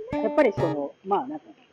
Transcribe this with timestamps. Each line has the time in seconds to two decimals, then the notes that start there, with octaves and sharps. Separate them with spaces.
0.13 D4
0.57 C#3 G#4 D5 D#5 A#5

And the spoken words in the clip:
やっぱりその、まあなんか、